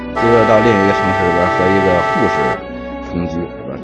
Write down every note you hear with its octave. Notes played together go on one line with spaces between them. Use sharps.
G4 A4 E5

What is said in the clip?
就又到另一个城市里边和一个护士同居，是吧？